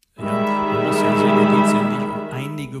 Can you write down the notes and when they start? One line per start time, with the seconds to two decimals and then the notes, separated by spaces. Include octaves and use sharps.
0.21 D#3 G3 G#3 E5 B5